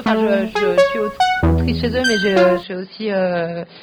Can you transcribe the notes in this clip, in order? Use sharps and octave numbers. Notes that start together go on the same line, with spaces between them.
A3
G#4
C#5
F#5
E2
G6
F4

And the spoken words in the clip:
Enfin, je, suis aut- autrice chez eux, mais je, je fais aussi, euh,